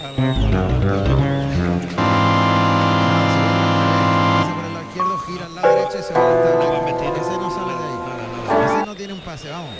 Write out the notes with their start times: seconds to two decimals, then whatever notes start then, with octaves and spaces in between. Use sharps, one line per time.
0.18 C3
0.36 G#1
0.52 F#2
0.69 B1
0.82 G2
1.06 C2
1.18 C#3
1.55 F2
1.98 G#2 E3 C4 D4 F4
5.00 C#6
5.63 G4 B4 C5 D5 G#5
6.15 B2 E3 F3
7.06 F4
8.48 G3 A3 C#4 D4